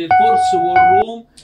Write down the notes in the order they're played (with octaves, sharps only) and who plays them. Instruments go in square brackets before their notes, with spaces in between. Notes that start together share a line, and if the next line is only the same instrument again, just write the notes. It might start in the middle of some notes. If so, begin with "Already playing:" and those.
[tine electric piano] F#5
F#5